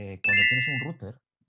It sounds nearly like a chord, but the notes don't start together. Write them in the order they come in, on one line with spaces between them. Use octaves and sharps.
E7 A6 C7 F7 B6